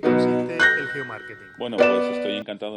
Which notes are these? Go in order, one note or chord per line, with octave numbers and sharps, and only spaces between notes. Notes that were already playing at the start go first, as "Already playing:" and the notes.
B2 F#3 B3 D#4
F#6 G6 A#6
B3 D5 E7